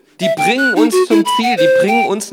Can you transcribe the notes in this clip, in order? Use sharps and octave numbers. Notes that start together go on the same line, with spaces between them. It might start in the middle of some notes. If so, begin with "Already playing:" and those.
E5
G5
F#6
D#4
F#4
E4
B5
F#5
C5
G5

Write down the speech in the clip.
Die bringen uns zum Ziel, die bringen uns